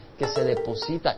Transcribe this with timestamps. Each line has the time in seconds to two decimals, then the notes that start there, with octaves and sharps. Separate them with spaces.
0.23 G#4 A4 D5
0.36 A4 A#4 E5
0.57 G4
0.82 A#4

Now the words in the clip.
que se deposita